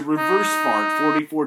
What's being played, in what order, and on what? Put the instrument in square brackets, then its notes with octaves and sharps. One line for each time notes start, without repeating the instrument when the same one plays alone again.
[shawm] D#4